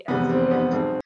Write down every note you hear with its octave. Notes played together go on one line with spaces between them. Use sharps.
F1 E2 C3 G#3 B3
C4
B3
B1 B2 G#3 C4